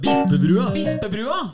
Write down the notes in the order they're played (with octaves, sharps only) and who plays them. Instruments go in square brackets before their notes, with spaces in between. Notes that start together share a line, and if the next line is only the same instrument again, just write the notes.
[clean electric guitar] C#4 F#4 A#4 D5 F#5 A5
F#3
G3
B1 D#4 C#5 D#5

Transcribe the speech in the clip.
Bispebrua! Bispebrua!